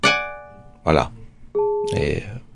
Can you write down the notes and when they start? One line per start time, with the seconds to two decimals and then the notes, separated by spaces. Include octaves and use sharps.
0.03 D5 F#5 G#5
1.55 G#4 A5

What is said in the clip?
voilà. Et euh,